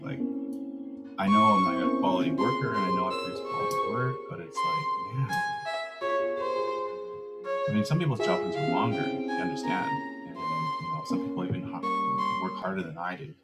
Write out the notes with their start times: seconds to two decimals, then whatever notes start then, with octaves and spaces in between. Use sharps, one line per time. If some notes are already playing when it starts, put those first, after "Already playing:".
Already playing: A#3 C4 C#4 E4
0.20 A#3 C#4
1.28 C#6
1.65 C4 E4
1.83 A#3 C#4
2.02 C4 E4
2.20 C#4 F4
2.38 F4 G#4 C6
2.62 G4 A#4
2.75 C6
2.86 G#4 C5
3.10 A#4 C#5 E6
3.35 G#4 C5
3.47 C#6
3.59 G#4 C5
3.83 G4 A#4
4.56 C6
5.29 G#5
5.66 E5
6.01 F4 G#4 C#5
6.19 F4 G#4
6.37 G4 A#4 C5
6.56 F4 G#4
7.46 C#5
8.19 F4 G#4 E5
8.43 E4 G4
8.56 F5
8.67 C#4 F4
8.92 C4 E4 G5
9.29 G#5
9.64 A#3 C#4 A#5
10.37 C6
11.10 A#3 C#4
11.82 G3 A#3 C#6
12.19 C6